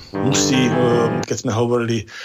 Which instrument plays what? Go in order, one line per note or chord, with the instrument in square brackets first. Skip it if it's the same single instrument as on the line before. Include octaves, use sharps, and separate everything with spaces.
[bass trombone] G2 [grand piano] D#3
[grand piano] D3
[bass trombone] G2 [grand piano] D#3
[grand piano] E3
[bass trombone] G2 [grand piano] F3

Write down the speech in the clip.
musí, uh, keď sme hovorili